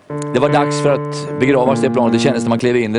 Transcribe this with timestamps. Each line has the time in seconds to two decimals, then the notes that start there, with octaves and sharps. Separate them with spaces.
0.10 D3
0.49 D3
0.88 D3
1.27 D3
1.66 A#2
2.07 A#2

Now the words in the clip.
det var dags för att begravas det planet, det kändes när man klev in i